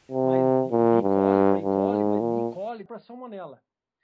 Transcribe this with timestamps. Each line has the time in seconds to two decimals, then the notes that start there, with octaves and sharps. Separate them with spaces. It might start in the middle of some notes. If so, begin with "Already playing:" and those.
0.12 C3
0.72 A#2
1.02 G2
1.61 G2
1.91 G#2
2.20 A#2